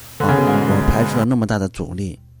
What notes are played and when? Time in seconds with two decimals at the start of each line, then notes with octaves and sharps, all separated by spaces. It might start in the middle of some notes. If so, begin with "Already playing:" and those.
0.20 D3
0.29 C#3
0.38 B2
0.47 G#2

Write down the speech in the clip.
好，我排除了那么大的阻力